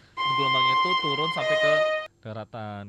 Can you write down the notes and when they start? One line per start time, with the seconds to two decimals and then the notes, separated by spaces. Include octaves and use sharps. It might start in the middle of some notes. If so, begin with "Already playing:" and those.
0.18 C6
1.40 D#5